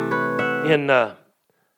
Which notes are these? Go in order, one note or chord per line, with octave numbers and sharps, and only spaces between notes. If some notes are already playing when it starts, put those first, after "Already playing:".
Already playing: C3 E3 A3
B4 C#5
E5 F#5